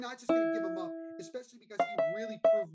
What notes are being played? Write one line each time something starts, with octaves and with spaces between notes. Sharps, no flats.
E4
F5
E5
E5